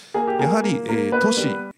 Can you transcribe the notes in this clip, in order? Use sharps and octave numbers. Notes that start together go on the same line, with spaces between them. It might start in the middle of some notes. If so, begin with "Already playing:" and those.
A#3 G#4
G4
A#3 G#4
A#3
A#3
B3 B4
G3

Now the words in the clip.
やはり、えー、都市